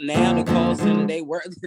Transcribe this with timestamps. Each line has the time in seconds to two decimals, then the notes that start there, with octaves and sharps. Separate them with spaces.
0.14 F2 D3 F3 A#3
0.46 F2 D3 F3 A#3
0.78 D3 F3 G#3